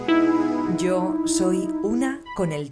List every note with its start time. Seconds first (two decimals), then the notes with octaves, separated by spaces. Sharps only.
0.08 D#4 E4
2.25 B5